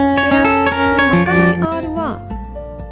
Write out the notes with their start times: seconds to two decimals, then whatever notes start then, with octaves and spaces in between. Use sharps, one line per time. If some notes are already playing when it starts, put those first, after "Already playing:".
Already playing: C#4
0.18 C#5
0.31 C#4
0.45 A4
0.66 C#5
0.71 C#4 A#4
0.99 C#5
1.13 F3
1.26 D5